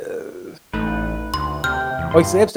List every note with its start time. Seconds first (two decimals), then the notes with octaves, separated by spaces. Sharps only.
0.74 A1 A3 D#4 B4
1.34 D2 C6
1.64 C3 G5 F6
1.99 E2
2.11 G2 C6